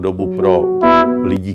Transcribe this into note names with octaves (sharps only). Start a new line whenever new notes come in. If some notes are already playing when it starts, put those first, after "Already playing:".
F#3
F#4
F#4
B3 E4
B3